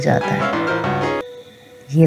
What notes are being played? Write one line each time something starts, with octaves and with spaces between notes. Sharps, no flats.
G3 G4 B4 G#5
G#3 B3 C#4 E5 F5
A1 A2 E3 D4 C6
A1 E3 F4 A#4 C5 F6
C#2 G2 F#4 F#5
C#4 D#4 F4 G#4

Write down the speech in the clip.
जाता है। ये